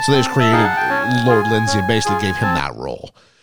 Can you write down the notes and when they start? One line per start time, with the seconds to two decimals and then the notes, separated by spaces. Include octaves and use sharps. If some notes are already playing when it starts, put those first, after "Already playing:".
Already playing: A5
0.13 C4
0.40 E5
0.52 D#4 G#4 F5
0.64 F#5
0.77 G5
0.89 C#4 G#5
1.27 F4 G#4
1.67 C#4
2.05 F4 G#4
2.42 C4 A5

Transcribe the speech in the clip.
So they just created Lord Lindsay and basically gave him that role.